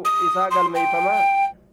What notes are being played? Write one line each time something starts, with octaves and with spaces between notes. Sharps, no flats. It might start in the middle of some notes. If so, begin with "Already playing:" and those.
D#6
C6
G5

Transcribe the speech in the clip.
إساق الميفما